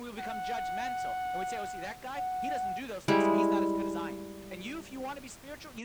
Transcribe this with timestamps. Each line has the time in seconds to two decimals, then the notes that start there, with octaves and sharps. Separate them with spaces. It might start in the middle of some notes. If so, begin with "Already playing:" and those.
0.19 F#5
2.16 F#5
3.08 G3 G#3 E4